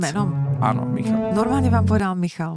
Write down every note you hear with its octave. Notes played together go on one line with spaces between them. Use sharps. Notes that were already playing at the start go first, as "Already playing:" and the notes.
C#3
B2
A3
F#1